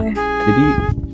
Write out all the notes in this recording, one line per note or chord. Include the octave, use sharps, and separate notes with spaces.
G#4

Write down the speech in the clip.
Iya. jadi